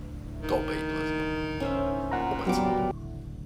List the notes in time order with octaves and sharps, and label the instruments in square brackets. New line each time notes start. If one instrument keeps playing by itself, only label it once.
[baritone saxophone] D#3
[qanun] C#4 C5 E5
[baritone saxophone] A#2 [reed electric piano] F#5 A#5
[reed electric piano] F#3 B3 F#4 [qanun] G3 D6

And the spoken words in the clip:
to být lesba? Obecně.